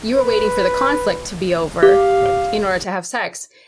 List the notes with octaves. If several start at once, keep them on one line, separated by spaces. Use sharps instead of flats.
B4
G4 F5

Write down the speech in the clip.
You were waiting for the conflict to be over Right. in order to have sex.